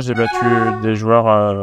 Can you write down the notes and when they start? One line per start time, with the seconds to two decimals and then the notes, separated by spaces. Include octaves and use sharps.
0.15 F#5
0.24 G#5
0.33 F#4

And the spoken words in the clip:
J'ai battu des joueurs